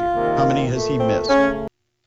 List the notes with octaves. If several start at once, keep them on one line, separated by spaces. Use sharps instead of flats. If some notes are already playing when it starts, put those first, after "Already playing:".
Already playing: F4
C3 D#3 A#3
A#2 A3
C4
C#3 A3 C#4